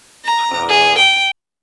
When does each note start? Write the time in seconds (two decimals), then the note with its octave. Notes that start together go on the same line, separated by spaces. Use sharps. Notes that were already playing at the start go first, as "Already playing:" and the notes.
0.25 A#5
0.69 G#4
0.98 G5